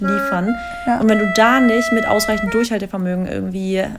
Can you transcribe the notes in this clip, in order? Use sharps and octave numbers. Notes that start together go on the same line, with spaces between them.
C#4
F5
E5
A#4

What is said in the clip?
liefern. Ja. Und wenn du da nicht mit ausreichend Durchhaltevermögen irgendwie